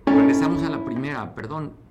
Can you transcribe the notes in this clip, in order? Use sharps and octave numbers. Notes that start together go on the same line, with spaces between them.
C#4 D#4 E4 A4 C#5